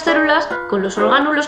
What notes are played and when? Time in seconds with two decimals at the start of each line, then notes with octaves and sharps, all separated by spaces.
0.06 D4 G#4 C#5 D5
0.50 F4 B4
0.97 D#4 F#4 C5 C#5